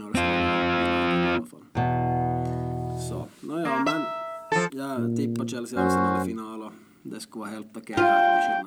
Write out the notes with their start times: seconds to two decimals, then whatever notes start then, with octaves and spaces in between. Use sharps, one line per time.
0.15 C4 F4
1.75 E2 B2
3.65 A#3
3.86 E5
4.52 F3 A4
4.97 A#2
5.76 F#2 C#4 F#4 C5
7.97 F4 G5